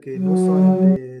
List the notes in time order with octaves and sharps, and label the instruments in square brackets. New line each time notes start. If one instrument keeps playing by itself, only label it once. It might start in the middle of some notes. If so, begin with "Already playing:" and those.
[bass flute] F#3